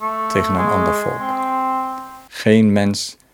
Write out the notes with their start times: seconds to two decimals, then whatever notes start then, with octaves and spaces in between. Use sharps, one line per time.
0.02 A3
0.58 G#3
1.20 C4